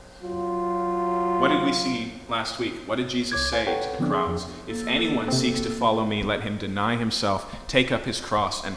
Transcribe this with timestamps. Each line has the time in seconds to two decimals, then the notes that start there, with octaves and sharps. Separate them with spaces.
0.22 F#3 F4
3.32 C2 C#5 D6 G#6
3.53 C5 F5 G#5
3.67 A4 B4 C#5 F#5 G5
3.99 D3 F3 B3 C4 D4
4.11 G#4 E5 C6
4.27 F2 F3 G#4
4.69 A#3 A4
5.28 C3 C4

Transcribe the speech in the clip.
What did we see last week? What did Jesus say to the crowds? If anyone seeks to follow me, let him deny himself, take up his cross, and